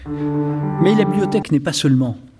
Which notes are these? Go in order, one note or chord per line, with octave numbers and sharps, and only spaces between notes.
D3
D3
D3
D3
G3
G3
D3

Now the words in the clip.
Mais la bibliothèque n'est pas seulement